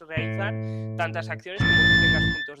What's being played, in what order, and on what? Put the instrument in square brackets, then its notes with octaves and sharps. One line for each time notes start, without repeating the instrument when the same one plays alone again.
[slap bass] A2
[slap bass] A1 G2 A#2 [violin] A6